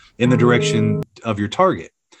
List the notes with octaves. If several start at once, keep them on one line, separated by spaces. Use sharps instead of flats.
D#3 G#3 A3 C4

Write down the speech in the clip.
in the direction of your target.